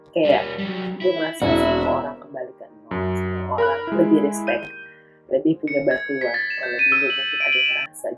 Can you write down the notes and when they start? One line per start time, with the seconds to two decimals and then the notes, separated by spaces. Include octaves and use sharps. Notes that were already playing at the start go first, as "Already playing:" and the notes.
0.25 G3 C#4
0.58 F#3 G3
1.01 E4
1.42 E1 C4 E4 F#4 E5
2.91 F#2
3.58 A#4 B5 F#6
3.87 G#3 E4
4.47 G6 D#7
5.68 C#7
5.91 G#6
6.21 B6
6.34 A6
6.50 E7
6.63 G6
6.79 D#7
6.92 E6
7.10 F#7
7.41 D7
7.52 F#7
7.66 E7